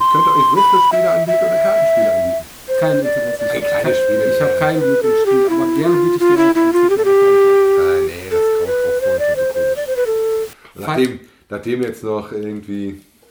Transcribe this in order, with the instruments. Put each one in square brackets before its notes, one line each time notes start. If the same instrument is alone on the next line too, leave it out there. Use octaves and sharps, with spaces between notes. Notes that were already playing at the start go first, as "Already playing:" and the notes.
Already playing: [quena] C6
B5
E5
E5
C5
D5
D5
D5
C5
C5
B4
A4
G4
E4
F4
F4
E4
E4
F4
G4
A4
G4
A4
B4
C5
D5
C5
C5
D5
C5
B4
A4